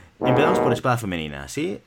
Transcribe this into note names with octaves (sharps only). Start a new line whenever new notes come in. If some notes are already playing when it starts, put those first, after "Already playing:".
D#2 G#2 B2 D#3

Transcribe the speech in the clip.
Empezamos por espada femenina, ¿sí?